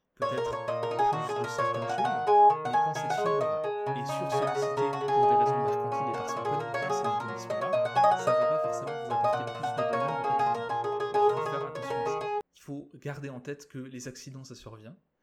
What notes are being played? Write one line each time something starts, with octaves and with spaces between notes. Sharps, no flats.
A#2 C#5
A#4
A#2
C#5
A#2 D#5
A#4
D#4
G#4
A#2 F#4
G#4
A#2
A#4
A#2 C#5
C#5
A#3
F#5
G#5
D#3 F#5
G#3 G#5
D#3
F#5
D#3 G#5
D#3 G#5
F#5
G#3
C#5
D#3 D#5
G#3
C#3
D#4
C#3 G#5
D#5
F#5
C#3
D#5
C#3 A#4
F#4
C#3
G#4
D#4
C#3
A#2
C#4
A#3 F#5
C#5
A#2
G#4
A#3 A#4
C#5
F#3
G#4
A#2 G#4
A#4
F#3
F#3 D#5
C#5
A#2 D#5
F#5
F#3 G#5
D#5
F#5
A#3
D#5
A#3
A#2
A#3 F#5
A#2 G#5
D#5
A#2 F#5
F#5
A#2
F#5
A#3 D#5
C#5
C#4
A#4
A#3 G#4
G#4
A#2
A#4
A#2 G#4
G#4
A#2
G#4
G#3 G#4
A#4
D#3
G#4
D#3
C#5
C#4
A#4
D#3 G#4
G#4